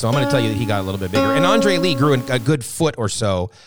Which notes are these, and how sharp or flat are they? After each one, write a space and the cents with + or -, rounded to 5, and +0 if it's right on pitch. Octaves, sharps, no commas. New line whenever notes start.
C#4 +40
C#4 -25